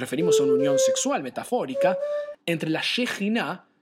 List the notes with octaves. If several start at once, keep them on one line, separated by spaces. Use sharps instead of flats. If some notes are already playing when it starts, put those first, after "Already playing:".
A4
C5
C#5
D5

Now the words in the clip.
referimos a una unión sexual metafórica, entre la Shejina